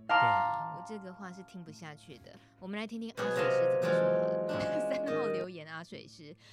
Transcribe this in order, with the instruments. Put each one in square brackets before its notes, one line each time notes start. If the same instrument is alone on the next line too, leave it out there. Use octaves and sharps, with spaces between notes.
[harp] F5 A5 A#5 C6 D6 F6
[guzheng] B2 F#3 G#4 F#5
C3 F#3 D#5 F5 A5 C6
E2 F3 F#3 G#3 F4 D5
G#3 C#4 D4
D#3 D#5